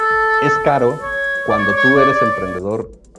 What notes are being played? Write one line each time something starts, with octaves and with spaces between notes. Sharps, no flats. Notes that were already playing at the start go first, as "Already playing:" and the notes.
Already playing: A4
C#5
D5
C#5
C#5
D5
D5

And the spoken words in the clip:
es caro cuando tú eres emprendedor